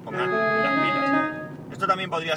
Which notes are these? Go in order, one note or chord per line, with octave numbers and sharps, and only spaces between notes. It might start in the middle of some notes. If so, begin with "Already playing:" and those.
F#3 G#4
A3
A3
C#4
D#4
C#4
C#4
D#4